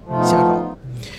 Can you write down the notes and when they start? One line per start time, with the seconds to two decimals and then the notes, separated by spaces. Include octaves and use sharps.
0.05 F3
0.09 A3
0.12 F4
0.16 D#4
0.19 B3